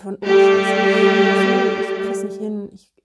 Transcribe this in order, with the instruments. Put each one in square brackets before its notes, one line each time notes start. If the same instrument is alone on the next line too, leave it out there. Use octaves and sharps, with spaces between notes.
[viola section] G3 A3 G4